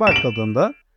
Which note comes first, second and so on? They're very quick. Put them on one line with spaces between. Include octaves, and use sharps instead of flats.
E7 D7 F#7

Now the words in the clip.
bakıldığında